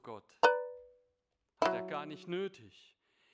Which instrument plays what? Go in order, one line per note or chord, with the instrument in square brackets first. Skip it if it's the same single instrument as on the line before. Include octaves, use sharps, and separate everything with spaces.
[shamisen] B4 D5 A#5
F#3 E4